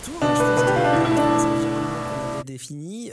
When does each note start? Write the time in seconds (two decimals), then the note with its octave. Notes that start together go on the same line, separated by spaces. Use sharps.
0.22 B2 D4
0.39 A3 B4
0.57 B2 B4
0.67 G4
0.76 A3 F4
0.85 D4
0.93 B2 E4
1.05 E4
1.11 A3
1.17 D4